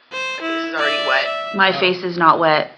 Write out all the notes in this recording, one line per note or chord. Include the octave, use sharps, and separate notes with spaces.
C5
E4
D5 E5
E5